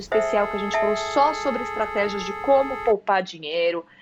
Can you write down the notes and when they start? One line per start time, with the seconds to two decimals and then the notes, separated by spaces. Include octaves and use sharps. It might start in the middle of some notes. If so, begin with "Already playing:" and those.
0.12 G#4 A4 C5 E5
0.74 E5 A5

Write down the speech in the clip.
especial que a gente falou só sobre estratégias de como poupar dinheiro.